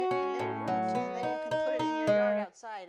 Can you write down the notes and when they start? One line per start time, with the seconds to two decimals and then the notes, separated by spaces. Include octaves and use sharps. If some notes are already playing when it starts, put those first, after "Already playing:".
Already playing: F#4
0.11 C#4
0.39 A2
0.68 F#3
0.95 B3
1.23 D#4
1.51 D#4
1.79 D#4
2.07 G#3